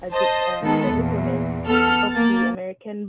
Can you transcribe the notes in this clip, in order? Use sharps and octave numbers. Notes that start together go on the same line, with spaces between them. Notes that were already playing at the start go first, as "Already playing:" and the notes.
C5 D#5 A5
D#3 G#3 B3 A4
E2 A#2
B3 A4 F6
A#3 A6